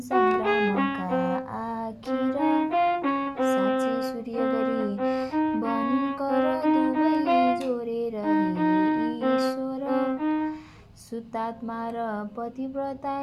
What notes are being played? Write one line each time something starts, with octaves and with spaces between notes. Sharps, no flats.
F#4
G#4
C#4
C4
C4
D#4
F4
C#4
C4
C4
C4
D#4
C#4
C4
D#4
D#4
F4
D#4
D#4
C4
C4
D#4